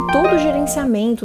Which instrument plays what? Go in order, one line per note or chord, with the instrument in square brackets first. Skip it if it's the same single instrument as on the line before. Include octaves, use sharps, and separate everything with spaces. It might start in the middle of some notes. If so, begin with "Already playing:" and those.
Already playing: [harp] A#1 A#2 A#5 C6 D6
G5
D#5 F5